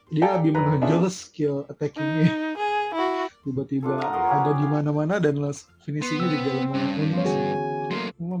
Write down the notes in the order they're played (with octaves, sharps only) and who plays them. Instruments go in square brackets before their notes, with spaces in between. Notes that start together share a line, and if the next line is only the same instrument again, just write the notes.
[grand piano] A4 D5 F5 G5 G#5 A#5
G4
F1 B4 A#5 B5
B3 C#4 D4 F4 G#4 E5
[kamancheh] D#4
G#4
E4 F#4
[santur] D4 F4 A4
D#5 F5 F#5 A#5
A#4 D#5 C6 C#6
C#4 G4 G#4 B4
D5
F5
[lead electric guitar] B3 [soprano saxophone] C6
[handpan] C#3 [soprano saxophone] C4 [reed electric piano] E6
[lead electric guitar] G2 [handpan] C#4
[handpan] E3 B3 C#5 [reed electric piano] F3 [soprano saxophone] F4
[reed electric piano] D3 F#4 G#4 [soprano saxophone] G#5
[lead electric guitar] F#3 A#3 [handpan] A3 [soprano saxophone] C6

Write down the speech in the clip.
dia lebih menonjol skill attackingnya. Tiba-tiba Iya. ada di mana-mana dan finishingnya juga lumayan unik sih. Cuma